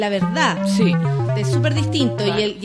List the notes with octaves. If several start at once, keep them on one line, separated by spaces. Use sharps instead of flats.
F3
G3
F3
E3
C#3
A#2
C3
C3
A#2
G#2
A#2
C3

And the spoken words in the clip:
la verdad. Sí, Es súper distinto Claro. y, el,